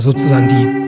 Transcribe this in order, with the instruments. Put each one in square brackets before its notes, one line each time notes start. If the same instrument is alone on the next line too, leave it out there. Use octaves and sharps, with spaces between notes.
[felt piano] C#3 [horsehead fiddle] G4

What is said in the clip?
sozusagen die